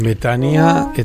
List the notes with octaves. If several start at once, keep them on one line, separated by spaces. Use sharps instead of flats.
E3
C#4
D#4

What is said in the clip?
Betania eh,